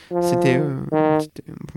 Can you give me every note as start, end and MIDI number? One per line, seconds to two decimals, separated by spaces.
0.12 0.71 53
0.92 1.18 51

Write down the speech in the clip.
c'était. euh.